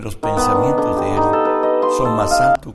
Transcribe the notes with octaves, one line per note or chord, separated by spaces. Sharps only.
D#3
B3
D4
D3
G4
D#4
A4
B4
D#5
C6
A4
F5